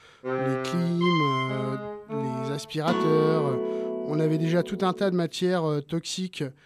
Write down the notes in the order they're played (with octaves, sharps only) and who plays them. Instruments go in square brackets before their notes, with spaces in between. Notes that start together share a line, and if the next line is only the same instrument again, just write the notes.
[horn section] C3
C6
G#3
A3
[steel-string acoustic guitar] F#3 A3 E4 [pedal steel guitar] B3 C#6